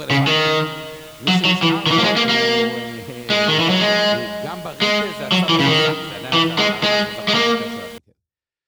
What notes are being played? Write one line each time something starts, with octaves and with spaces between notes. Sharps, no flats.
C#3
D#3
F#3
F#3
E3
D#3
E3
A#3
G#3
A#3
A#3
G#3
D#3
E3
F#3
G#3
G#3
F#3
E3
C#3
D#3
E3
G#3
G#3
G#3
A#3